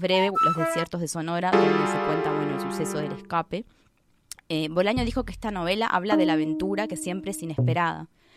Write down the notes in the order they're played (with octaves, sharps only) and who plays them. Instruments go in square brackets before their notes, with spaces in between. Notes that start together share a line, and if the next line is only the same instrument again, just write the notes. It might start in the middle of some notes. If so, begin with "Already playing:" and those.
[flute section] A#5
E6
E4
[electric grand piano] G3 F4 F#4 G#4 A4
[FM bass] E1
D#4
B2